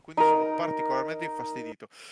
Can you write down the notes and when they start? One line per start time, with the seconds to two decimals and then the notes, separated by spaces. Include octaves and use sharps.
0.17 D#4 A#4